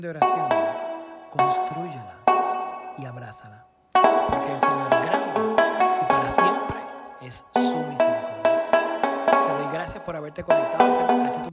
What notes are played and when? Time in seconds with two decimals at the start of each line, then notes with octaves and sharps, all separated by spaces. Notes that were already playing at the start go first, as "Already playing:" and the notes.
0.22 F#4
0.51 E4
1.39 F#4
2.28 F#4
3.95 F#4
4.04 E4
4.32 C#4
4.63 C#4
4.92 E4
5.14 C#4
5.36 A3
5.58 E4
5.80 F#4
6.10 C#4
6.38 C#4
7.56 B3
8.00 E4
8.45 E4
8.73 E4
9.03 C#4
9.28 E4
9.33 C#4
10.50 E4
10.80 B3
11.09 B3